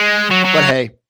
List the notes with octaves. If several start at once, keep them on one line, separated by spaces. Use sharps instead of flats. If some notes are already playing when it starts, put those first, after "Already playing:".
Already playing: G#3
F#3
F#3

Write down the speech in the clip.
but hey